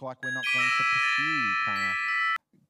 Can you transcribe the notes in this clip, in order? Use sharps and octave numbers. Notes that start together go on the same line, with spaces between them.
G#6
D6 B6 D7 D#7 G7
E6 A#6 E7
A6
B6
E6